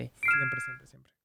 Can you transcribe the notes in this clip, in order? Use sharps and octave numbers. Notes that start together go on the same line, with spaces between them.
F6 G#6 C7 D7 E7